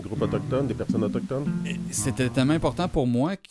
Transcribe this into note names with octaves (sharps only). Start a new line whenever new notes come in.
F#2 A#2 D3
D#2 B2 D#3
F#3 G3 B3 C4
B1 D#3 F3 A3
F2 G#2
D1 A#2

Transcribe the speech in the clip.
groupes autochtones, des personnes autochtones? C'était tellement important pour moi,